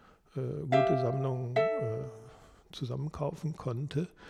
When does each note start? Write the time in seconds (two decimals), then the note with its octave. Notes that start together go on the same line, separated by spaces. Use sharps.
0.72 G4 E5 F5
1.56 A4 E5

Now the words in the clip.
äh, gute Sammlungen äh, zusammenkaufen konnte.